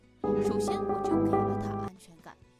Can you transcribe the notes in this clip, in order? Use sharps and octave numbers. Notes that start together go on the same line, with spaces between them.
G#1 G#2 G3 B3 G#4
G#4
G4
G4
G4
G#1 G#2 G3 B3 E4
G4